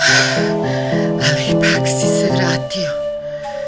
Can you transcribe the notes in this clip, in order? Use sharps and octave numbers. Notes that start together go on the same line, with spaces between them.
C3
E3 G#3
C3
E3 G#3
C3
E3 G#3
C3
E3 G#3
C3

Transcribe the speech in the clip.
Ali ipak si se vratio.